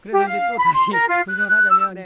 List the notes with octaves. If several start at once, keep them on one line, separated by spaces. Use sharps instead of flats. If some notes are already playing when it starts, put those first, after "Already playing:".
G4
F5
B5
C6
A#4
F4
F#6
F#6
E6